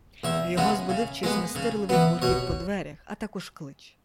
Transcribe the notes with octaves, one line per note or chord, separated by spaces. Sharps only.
E2 E5
C#3 G#3 B3
C#3
G#3 B3
C#3
E3 B3
B2 C#5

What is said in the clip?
Його збудив чийсь настирливий гуркіт по дверях, а також клич.